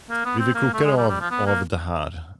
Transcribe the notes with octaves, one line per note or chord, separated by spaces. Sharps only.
A#3
B3
C4
A#3
A3
G#3
G3
G3
F3
B3
A#3